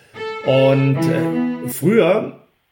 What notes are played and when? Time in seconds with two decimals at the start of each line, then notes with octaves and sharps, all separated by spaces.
0.16 A4
0.46 A4
0.94 E3
1.31 B3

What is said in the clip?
Und äh, früher,